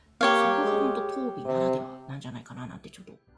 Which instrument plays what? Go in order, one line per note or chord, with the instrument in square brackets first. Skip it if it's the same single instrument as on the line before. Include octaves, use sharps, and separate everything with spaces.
[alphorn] A#3 [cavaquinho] G4 C#5 F5
[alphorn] G#3
C3